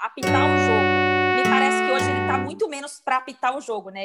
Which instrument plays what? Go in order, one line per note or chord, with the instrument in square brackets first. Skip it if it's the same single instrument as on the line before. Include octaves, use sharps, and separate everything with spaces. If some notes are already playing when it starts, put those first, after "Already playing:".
[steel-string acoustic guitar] G2 C#5 [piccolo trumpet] F#4
[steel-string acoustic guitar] A3
G2